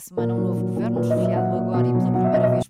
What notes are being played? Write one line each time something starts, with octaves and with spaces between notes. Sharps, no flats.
A#2 A#4
F#3
F#3
A#2
A#2 B4
D#5
F#3
E5
F#3 F#5
A#2
B2
F#3
F#3 F#5
E5
B2 D#5
D#5